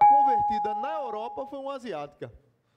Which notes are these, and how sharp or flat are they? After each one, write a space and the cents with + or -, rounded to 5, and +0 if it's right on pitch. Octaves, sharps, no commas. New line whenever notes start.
G#5 -5